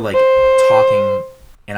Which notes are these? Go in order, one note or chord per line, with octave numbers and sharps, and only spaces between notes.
C5